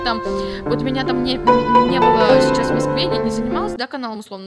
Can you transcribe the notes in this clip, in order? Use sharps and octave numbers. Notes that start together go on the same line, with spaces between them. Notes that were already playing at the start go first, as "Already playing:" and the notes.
Already playing: F4 C5 C6
G3
D3
F4
D3 B4 B5
B4 B5
F3
A4 A5
B4
D3 C4 C5
D3
A3
F4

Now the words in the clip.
там, вот меня там не, не было сейчас в Москве, я не занималась, да, каналом условно,